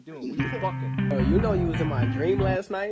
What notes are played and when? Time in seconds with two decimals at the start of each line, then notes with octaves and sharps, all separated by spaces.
0.39 C3
0.98 G3
1.19 C#2
1.38 F1
1.73 A2
2.02 C4
2.38 E1